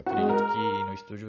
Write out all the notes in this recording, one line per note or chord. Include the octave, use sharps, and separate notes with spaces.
F#4
G#3
A#4